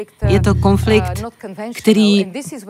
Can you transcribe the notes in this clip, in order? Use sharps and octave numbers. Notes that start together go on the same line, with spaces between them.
E2 A#2 C#3 F3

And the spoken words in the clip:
Je to konflikt, který